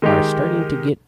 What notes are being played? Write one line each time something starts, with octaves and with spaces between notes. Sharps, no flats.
D#3 G#3 D#4 G4